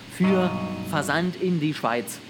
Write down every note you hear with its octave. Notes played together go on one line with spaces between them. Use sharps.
B1 G2 F#3 D#4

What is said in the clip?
für Versand in die Schweiz.